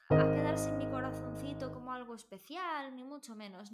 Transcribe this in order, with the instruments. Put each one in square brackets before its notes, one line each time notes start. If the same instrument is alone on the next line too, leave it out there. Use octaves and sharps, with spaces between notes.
[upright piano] G#1 A#4 D#5